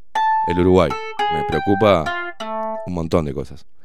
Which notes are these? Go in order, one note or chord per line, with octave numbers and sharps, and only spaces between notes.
A5
A4
G#4
G5
F4
A3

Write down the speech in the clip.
el Uruguay. Me preocupa un montón de cosas.